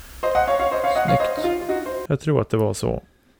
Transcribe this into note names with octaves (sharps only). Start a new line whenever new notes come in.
C5 D#5
D#5 F#5
C#5 F5
C#5 F5
C5 D#5
C#5 F5
D#5 F#5
C#5 F5
C5 D#5
D#4
F4
F4
D#4 F#4
C5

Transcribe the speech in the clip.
Snyggt. Jag tror att det var så.